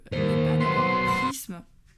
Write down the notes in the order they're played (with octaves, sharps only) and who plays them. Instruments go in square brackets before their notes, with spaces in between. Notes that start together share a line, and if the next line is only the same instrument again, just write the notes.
[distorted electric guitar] D#2 [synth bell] A#4 C5
[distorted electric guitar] F#3 B3 [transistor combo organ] C6
[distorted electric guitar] C5 F#5 [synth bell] B5 F6